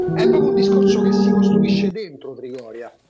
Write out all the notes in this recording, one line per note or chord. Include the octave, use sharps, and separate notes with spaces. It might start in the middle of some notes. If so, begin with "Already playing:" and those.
Already playing: F#4
E3
A#3 G4
A#3
G3
A#3
A#3 G#4
G3
A#3
G3
E3
G3